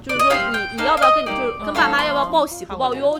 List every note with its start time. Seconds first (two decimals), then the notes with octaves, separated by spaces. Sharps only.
0.09 D5
0.19 D#5
0.30 C4 D#4 G4 F5
0.54 G5
0.78 A#3 D#4 A4 F5
0.97 F5
1.02 D#5
1.26 A#3 D#4 G4 D5
1.75 A3 D#4 A4 F5
1.99 C6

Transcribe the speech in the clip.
就是说你你要不要跟你就是跟爸妈要不要报喜不报忧？